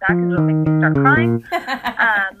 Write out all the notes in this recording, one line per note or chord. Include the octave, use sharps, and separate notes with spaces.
F3
D#3
D#3
C#3
A#2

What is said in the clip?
that because it'll make me start crying. um,